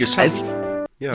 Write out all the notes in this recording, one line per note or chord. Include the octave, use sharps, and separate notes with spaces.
B3
A2
G3
D4
D4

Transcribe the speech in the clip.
als, geschafft. Ja,